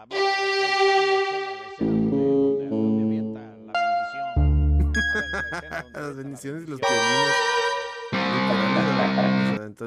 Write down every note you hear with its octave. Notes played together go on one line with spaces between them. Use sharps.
G4
A1
C#3
A2
F5
D2
G#6
A#4 C#5 G5 B5 D6 G6
G3 C4